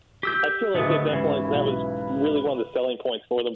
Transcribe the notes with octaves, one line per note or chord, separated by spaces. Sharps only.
G4 E6 G6
D2 F#3 A3 B3 D#5
G#2 C#3 E3 B4
B1 E4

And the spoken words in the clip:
I feel like they definitely that was really one of the selling points for them